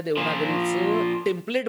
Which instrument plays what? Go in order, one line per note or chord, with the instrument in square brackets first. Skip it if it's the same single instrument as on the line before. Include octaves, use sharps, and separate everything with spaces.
[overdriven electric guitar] A#2 F3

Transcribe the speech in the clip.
देवनागरीचं टेम्पलेट